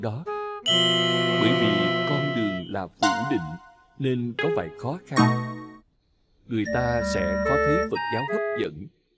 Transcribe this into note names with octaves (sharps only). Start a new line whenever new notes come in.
G#4
B2 F3 E5 F#7 G7
F5 F#5 A#5 C6 F#6
G#4
B2 A3 D#4 C#6 A#6
D2 D5 A#6
G3
A4
G#5 A#5 G6
G#4 E5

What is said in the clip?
đó. Bởi vì con đường là phủ định nên có vài khó khăn. Người ta sẽ khó thấy phật giáo hấp dẫn,